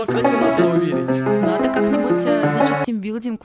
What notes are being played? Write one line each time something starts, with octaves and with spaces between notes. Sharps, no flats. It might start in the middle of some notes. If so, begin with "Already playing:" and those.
B2
C#4
E4
F3
F3
C3
C3
G#3
E4
C4
G#3
D4
F3
D4
D3
C#4